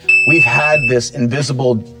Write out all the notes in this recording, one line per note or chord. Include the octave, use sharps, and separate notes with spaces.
E7